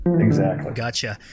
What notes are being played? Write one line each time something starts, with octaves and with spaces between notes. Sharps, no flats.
F3
E3
A2
D3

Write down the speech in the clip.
Exactly. Gotcha.